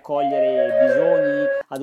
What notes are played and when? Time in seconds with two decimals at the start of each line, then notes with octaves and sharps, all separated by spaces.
0.14 F5
0.31 D#5
0.46 D#5
0.57 C#5
0.68 D#5
0.78 C#5
0.88 C5
0.99 C#5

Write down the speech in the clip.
cogliere bisogni, ad